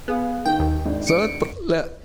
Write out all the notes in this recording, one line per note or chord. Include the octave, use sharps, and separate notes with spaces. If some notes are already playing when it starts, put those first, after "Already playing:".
B3 G#4 F5
D#3 G5
D#2
G#1 D4
C#7 D7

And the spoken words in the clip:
Saya,